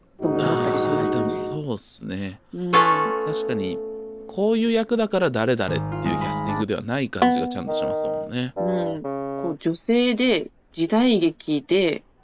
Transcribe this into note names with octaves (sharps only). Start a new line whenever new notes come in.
A#1 G#2 D#4 F#4
A3 B3 C#4 F4 A4 F5
G#1
F4
G#3
B5
D4
B3
D#3
G2
C#3